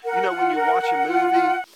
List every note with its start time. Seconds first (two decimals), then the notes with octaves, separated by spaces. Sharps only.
0.04 A#4 F#5
0.31 F4
0.55 A#4
0.81 A#4
1.07 F4
1.32 F4